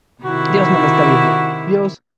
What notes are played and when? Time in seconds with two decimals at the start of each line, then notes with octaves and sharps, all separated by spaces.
0.24 C3 D#3 E4 F#4